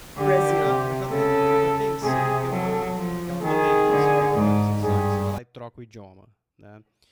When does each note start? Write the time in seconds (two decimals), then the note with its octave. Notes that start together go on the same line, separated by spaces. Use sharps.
0.17 D3 G4
0.64 C3
1.11 C#3 A4
2.03 C3 G#4
2.50 F#3 A4
2.96 F3
3.42 D#3 G#4
3.89 D3
4.35 G#2
4.82 G2 G#4